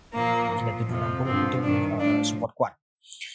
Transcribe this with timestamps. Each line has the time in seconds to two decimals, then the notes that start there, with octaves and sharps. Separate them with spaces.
0.13 A#2 F3 A#3
0.50 A#2 F3
0.88 F2 C3 F3
1.25 G2 D3 F3 C4
1.63 G2 D#3 D4
1.99 A2 F3 D4